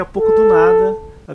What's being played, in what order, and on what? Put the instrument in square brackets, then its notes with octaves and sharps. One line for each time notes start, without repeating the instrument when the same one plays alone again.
[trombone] A4